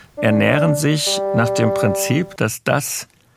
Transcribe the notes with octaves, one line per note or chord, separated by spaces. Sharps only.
D4
D4
G3